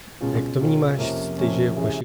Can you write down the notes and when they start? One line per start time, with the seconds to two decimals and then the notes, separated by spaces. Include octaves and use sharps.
0.21 C#2 B2 G#3 C#4 F4
0.60 C#2 B2 G#3 C#4 F4
0.98 F2 C3 F3 A#3 C#4
1.38 F2 C3 F3 A#3 C#4
1.76 C3 E3 G#3 C#4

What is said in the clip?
Jak to vnímáš ty, že vaši